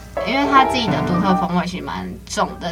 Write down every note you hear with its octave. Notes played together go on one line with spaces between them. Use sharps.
C#5 E5
G4 A4 E5 G5
E4 A#4 G#5 A5
B2 D3
D#4 D6
G5 D6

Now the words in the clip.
因为它自己的独特风味其实蛮重的。